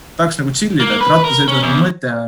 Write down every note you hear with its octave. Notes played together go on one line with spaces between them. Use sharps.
A#3
B4
A#4
C#4
E2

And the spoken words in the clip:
tahaks nagu chill ida, et rattasõidu nagu mõte